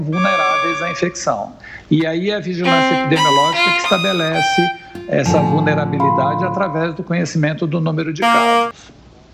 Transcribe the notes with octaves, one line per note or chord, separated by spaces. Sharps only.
C#5 D6
C4
B5
F4
D#6
G5
F4
A2 D3 F3 G#5
F5 B5 C6
A#3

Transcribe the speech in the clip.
vulneráveis à infecção. E aí é a vigilância epidemiológica que estabelece essa vulnerabilidade através do conhecimento do número de casos.